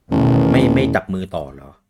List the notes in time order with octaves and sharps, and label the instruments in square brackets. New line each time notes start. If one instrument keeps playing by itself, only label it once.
[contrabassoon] A1 [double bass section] E2 B2 D#3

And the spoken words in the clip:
ไม่ไม่จับมือต่อหรอ